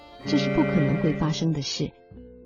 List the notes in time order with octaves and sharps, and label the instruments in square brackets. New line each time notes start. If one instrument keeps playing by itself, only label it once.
[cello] C#3 G3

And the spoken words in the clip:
这是不可能会发生的事。